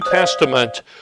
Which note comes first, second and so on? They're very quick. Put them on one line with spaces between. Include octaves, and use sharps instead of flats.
D#6 C5 D5 F5